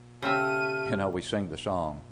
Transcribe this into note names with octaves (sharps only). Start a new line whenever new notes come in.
C#3 A3 C4 G4 E5 F6 D#7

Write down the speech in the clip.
You know, we sing the song.